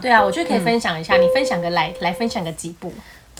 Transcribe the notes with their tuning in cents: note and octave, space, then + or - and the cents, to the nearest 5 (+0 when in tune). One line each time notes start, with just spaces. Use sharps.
C5 -45
C5 -20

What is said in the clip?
对啊，我觉得可以分享一下，嗯、你分享个来来分享个几部。